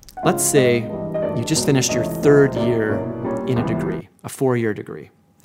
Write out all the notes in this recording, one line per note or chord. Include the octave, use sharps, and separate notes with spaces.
F#5
D2 C#3 F3 G#3 C#4 F4 F5
G#2 D#3 G#3 B3 D#5
G2 E3 G3
D#5
G2 D#3 F#3 A3 D5
C#2 B2 F#3 B3
C#2 C3 E3 A3 C#4 D#5
C#2 C3 F3 G#3 C4
C3 D#3 F#3 A#3 D5
B2 F#3 A#3 C#4 E4
A#2 G3 A#3 C#4
C#2 C3 E3 G3 B3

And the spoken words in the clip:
Let's say you just finished your third year in a degree, a four year degree.